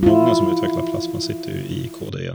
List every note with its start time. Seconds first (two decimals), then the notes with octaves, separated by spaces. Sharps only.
0.03 E4 F4